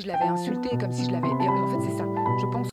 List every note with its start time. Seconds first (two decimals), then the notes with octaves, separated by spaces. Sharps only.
0.14 G5
0.20 F3 A5
0.47 B3
0.71 B2
0.98 B3
1.23 C3 C6
1.32 B5
1.40 A5
1.48 G3 B5
1.75 A2
2.00 G3
2.16 A5
2.26 B2 B5
2.52 G3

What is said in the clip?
je l'avais insulté, comme si je l'avais. En fait, c'est ça. Je pense